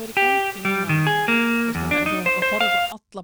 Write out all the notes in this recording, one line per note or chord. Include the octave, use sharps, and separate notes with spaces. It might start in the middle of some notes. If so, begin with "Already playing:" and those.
G4
G3
D#3
G#4
A#3
E2
D4
D#4
C5
C5
F5